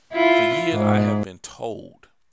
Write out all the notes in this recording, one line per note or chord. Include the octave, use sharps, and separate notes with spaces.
E4 F4
G#2